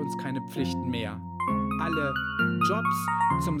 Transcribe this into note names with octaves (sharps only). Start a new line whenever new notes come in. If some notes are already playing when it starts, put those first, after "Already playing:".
Already playing: A#2 F#3 A#3 C#4 F4 A#5
F#2 F3 C4 F4
C6
D#2 C#3 G#3 C4 C#6
D#6
F6
F#6
G#2 F3 A#3 F6
D#6
C#6
A#5
A#5
D#2 C#3 F3 C6